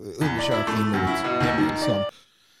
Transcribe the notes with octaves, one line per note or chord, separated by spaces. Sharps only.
E2
D5
E4
A3
F#2
E4
B2
D#2
D#3
D5